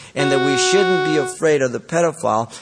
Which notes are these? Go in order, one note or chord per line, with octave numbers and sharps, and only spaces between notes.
F#4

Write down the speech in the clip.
and that we shouldn't be afraid of the pedophile.